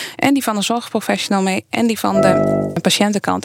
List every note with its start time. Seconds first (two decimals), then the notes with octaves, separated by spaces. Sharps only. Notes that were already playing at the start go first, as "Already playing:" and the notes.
2.14 G1 E5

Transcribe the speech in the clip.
en die van de zorgprofessional mee en die van de patiëntenkant.